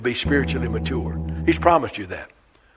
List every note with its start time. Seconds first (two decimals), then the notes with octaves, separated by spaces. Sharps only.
0.25 D#2 E3